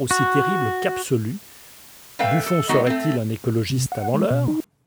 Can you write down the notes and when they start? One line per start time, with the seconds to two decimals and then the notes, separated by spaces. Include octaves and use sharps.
0.11 F#4
2.19 G3 A3 B4 F5 G5
2.46 A4
2.69 F#3 G#3 B3 D#4 F#4
2.87 A3 C4
3.70 C3
3.92 F#5
4.14 G#3
4.31 B2
4.48 D#4